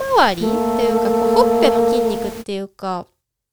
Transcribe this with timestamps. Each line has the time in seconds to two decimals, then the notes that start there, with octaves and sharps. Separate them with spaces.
0.40 A3 A#3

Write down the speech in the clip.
周りっていうかこうほっぺの筋肉っていうか